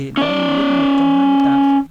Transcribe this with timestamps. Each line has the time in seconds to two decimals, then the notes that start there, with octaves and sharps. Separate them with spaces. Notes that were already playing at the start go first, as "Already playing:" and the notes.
0.17 C#4 D5